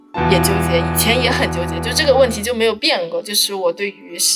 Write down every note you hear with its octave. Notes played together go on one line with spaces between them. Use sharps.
E2 B2 B3 F4 A5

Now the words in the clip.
也纠结，以前也很纠结，就这个问题就没有变过，就是我对于